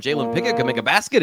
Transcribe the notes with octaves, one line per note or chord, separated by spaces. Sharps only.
A#2 A#3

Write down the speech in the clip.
Jalen Pickett could make a basket